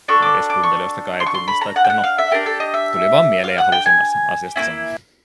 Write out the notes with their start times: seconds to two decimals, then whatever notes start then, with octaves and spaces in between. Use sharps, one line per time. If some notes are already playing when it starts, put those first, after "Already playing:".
0.08 D4 F#4 A4 C#6
0.22 D6
0.50 D6
0.63 C#6
1.20 C6
1.26 C#6
1.34 C6
1.48 B5
1.61 A#5
1.76 F#5
1.84 G5
1.90 F#5
2.04 F5
2.18 E5
2.31 D4 G4 A#4
2.46 A4
2.60 D#5
2.74 E5
3.44 F5
3.58 F#5
3.72 G5
3.86 G#5
4.56 A#3 C#4 E4